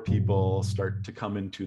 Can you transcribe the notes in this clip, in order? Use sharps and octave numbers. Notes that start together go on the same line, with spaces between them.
G2 A#2 F3 F#3